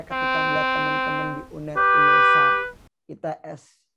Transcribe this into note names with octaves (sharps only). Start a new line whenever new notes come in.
C4
G4 B4